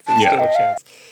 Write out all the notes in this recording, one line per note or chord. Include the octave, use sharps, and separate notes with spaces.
A5
G5
D#5
F5